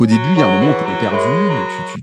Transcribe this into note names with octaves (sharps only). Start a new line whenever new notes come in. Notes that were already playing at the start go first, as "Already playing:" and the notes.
Already playing: C#5 G#5
F#3
F#3 G#4 C#5 F#5 C#6
E3
F#3
G#3 A#4 C#5 E5 B5
F#3